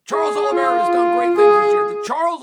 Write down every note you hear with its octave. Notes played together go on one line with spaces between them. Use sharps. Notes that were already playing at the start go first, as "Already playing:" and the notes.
G#4
F4
F4
G#4